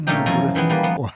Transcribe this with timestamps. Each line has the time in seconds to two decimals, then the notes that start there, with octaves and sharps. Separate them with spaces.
0.07 A#2 G#3 A3 C#4 D#4 G4
0.26 F#2 B2 E3 F3 G#5 A#5
0.55 D#3 E3 G#3 B3
0.70 G3 A#3 B4
0.83 F3 B3